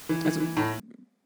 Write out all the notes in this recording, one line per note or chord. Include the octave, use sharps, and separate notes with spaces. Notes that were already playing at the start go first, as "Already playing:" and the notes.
E3
E3
E3
A2